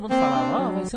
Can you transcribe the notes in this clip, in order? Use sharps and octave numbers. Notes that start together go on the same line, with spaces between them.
A#3 C4
D4
F#3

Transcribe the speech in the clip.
mundo falava, ó, vai ser